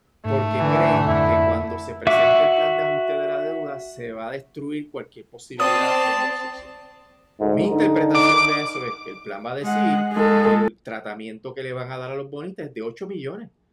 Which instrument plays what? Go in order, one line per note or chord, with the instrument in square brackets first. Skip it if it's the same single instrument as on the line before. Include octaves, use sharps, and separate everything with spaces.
[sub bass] G#2 [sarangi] A3
[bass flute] D3 [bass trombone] E3
[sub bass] F2 [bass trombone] E4
[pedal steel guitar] F#4 E5 D6
[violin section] C4 [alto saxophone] D5 [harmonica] A5 [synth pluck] D#6
[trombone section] D2 G#2
D3 D#4
[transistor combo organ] D6
[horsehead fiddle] G#3 F#5
G#3 A4